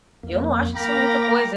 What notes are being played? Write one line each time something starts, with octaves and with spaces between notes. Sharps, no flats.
F2 A#3
A#3 A#4 G5 A#5 B5 D6 A#6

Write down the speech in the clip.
Eu não acho isso muita coisa.